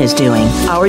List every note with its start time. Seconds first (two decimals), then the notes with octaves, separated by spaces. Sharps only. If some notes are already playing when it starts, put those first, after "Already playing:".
Already playing: D4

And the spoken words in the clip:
is doing. Our